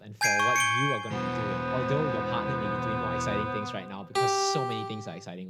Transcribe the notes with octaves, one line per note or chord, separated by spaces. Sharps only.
G#5 G6 G#6 C7 D7 D#7
C#6
C#7 D7 G7
E2 B2 B3 C5
G4